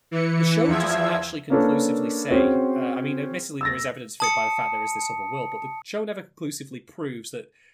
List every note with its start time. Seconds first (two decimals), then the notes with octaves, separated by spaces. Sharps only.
0.11 E3 C#7
0.67 E2 F3 E5 G#6
1.50 A#3 B3 C#4 D4 A4 A#4
2.31 C4 C#4 F#4 G#4 C5
3.61 E6 A6 A#6
4.20 A5 D#6 C#7